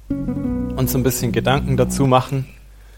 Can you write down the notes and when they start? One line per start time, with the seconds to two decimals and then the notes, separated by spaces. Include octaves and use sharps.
0.10 F#1 C#4
0.28 B3
0.36 C#4
0.44 B1 B3
0.83 B2
1.20 B1
1.57 B1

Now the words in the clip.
uns ein bisschen Gedanken dazu machen